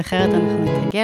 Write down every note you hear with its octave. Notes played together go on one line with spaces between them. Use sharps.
A4
A2 G#3 G#4 B4
C#3 E3 G#3 G#4 B4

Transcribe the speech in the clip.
אחרת אנחנו נתרגל